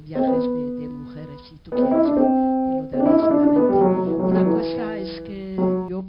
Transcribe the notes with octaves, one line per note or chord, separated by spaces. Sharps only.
C4
B3
B3
C4
E4
D4
C4
C4
D4
E4
E4
D4
D4
B3
G3
F#3
F#3
E3
F#3
F#3
E3
F#3